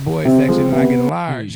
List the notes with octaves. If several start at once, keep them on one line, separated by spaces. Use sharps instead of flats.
C3 C4
F3 G#3
C3 B3